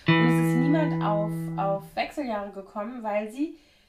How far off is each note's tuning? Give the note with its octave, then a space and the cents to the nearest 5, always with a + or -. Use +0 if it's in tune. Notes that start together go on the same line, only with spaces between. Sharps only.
E3 -5